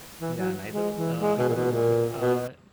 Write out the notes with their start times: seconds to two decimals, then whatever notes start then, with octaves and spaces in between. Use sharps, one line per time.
0.21 E3
0.38 F#3
0.71 G#3
0.96 E3
1.21 G#3
1.38 B2
1.49 A#2
1.55 B2
1.72 A#2
2.21 B2